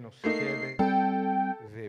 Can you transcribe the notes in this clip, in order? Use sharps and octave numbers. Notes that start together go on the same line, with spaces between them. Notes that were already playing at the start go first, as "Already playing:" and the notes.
A3 A#3 D#4 C7
G3 C4 A4 G5